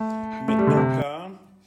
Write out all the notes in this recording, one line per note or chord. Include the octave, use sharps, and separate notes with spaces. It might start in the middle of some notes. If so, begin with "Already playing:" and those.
Already playing: A3
A3
G3
D3
C3